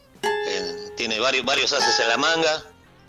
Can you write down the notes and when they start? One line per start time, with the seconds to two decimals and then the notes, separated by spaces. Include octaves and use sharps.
0.23 G#4 A5
1.80 A4 G#5 A5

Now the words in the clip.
en- tiene varios, varios haces en la manga.